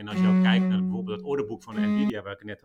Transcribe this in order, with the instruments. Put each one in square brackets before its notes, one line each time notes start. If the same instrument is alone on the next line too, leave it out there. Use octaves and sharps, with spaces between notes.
[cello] F#3
G#3